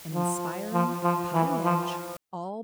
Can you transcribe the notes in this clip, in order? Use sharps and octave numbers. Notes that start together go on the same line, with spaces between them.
F3
F3
F3
E3
F3